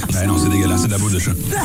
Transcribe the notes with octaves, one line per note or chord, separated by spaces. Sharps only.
A#3 D4 D#4 F#4 F#5 C#6
B3 C#4 F4 F#5 C6 E6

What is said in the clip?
Ben non, c'est dégueulasse, c'est de la bouffe de chat.